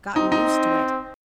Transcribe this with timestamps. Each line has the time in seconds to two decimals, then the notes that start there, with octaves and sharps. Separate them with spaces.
0.16 C4 D#4
0.32 D#4